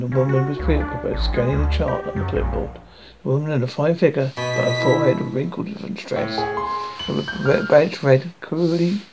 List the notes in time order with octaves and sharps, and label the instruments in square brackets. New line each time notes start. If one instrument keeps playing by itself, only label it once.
[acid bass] C#3
F#4
C#2
D4
A1
G#3
D2
G4
F#2
A#1
[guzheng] B2 [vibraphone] D#5 [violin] B6
[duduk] E4
[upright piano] A2
G#4
C6
F#7
G6
F6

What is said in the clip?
The woman was preoccupied, scanning a chart on the clipboard. The woman had a fine figure, but her forehead wrinkled with stress. The badge read cruelly.